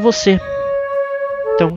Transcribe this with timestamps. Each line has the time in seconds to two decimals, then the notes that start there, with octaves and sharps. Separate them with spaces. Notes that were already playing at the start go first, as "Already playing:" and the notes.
Already playing: D#5
0.39 C#5
1.44 A4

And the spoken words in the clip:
você. Então